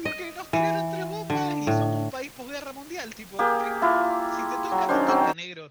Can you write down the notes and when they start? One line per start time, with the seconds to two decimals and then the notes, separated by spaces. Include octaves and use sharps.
0.05 D#5
0.53 E3
1.30 D3
1.67 A2
3.39 A#3 G4 G#4
3.82 E4 F4
4.72 F#3
4.89 D#3 C#4 D4 C5
5.08 F#3 C4 G5